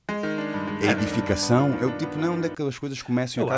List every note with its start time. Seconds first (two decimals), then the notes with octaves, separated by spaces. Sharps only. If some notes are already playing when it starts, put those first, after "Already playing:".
0.09 G#3
0.23 D#3
0.38 D4
0.54 G2
0.67 G#3
0.83 D#3
0.98 D4
1.13 G2
1.28 D4
1.43 B3
1.58 F4
1.73 D#3
1.87 D4
2.03 B3
2.18 F4
2.32 D#3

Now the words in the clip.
É, é edificação? É o tipo, não, onde é que as coisas começam e acabam?